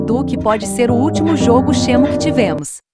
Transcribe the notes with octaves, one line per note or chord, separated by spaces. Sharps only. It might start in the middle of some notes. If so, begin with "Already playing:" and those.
Already playing: F2 D3 C4
F2
D#4
G3
G#2
G3
F2
G1
D4
D#3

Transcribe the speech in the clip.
do que pode ser o último jogo chemo que tivemos.